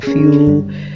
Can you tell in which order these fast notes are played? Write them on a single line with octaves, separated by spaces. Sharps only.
G#4 C#4 A#4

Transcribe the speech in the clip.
few